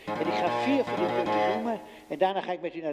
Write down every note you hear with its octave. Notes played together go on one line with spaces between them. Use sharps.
G#2
A#2
G#2
A#2
A#2
G#2
A#2
G#2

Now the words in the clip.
En ik ga vier van die putten noemen en daarna ga ik met u naar